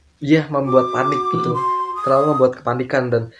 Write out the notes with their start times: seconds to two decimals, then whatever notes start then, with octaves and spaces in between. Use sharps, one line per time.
0.66 F#4 D6
1.54 C6
1.95 D#6